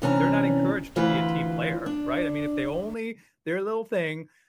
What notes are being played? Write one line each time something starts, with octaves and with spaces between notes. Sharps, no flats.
C3 E3 C#4 D4 F5 A#5
D2 E3 F4 B4 C5
D4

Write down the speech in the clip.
They're not encouraged to be a team player, right? I mean, if they only their little thing,